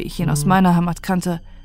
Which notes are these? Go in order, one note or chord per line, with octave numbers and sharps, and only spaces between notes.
D3